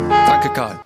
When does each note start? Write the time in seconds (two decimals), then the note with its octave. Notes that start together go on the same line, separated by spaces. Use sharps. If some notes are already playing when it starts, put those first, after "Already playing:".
Already playing: F2 D3 F3 A3
0.11 G#4